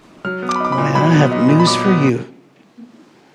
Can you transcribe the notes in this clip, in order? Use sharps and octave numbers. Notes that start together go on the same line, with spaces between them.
F#3 F6
B3
D6
B5
D#4 D6
B5
A#2
F#3 B5
B3
D#4
A#2
B5
F#3 D6
B3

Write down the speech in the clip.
Boy, I have news for you.